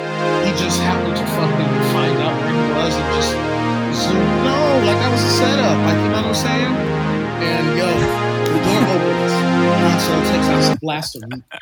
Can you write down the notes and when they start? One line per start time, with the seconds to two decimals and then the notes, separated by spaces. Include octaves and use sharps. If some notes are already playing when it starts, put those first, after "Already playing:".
Already playing: D#3 G#3 F4 C5
0.33 F2 F3 A#3
0.90 C3 D#3 G#3
1.47 C3 G#3 F4 G#4
2.02 A#2 A#3 D#4 A#4
2.60 D#2 D#3 A#3 G#4 C5
3.15 A#2 A#3 D#4
3.71 D#2 D#3 G#3 C4 F4
4.28 G#2 G#3 F4 A#4
4.84 G#2 D#3 A#3 F4
5.41 G#2 G#3 D#4
5.97 F2 D#3 C4
6.53 D#2 D#3 G#3
7.09 A#2 A#3 F4 A#4
7.66 A#2 G#3 F4 G#4
8.22 C3 F3 C4 D#4 G#4
8.79 F3 C4 F4 A#4
9.35 G#2 F3 G#3 C4 F4
9.92 D#2 D#3 G#3 C4